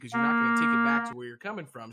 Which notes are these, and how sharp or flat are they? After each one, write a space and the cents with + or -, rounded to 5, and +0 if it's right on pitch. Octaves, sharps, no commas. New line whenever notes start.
A#3 +0